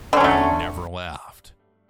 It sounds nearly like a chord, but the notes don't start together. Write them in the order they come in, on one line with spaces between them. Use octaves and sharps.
D3 C#4 F#3 A3